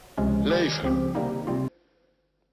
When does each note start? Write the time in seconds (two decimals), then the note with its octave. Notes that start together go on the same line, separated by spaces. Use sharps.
0.18 C#2 C3 F3 G#3 C#4
0.50 D#3 G3 C#4 G4
0.82 C#2 C#3 F3 C4 G4
1.15 C3 D#3 G3 A#3 D#4
1.47 C3 G3 C4 F4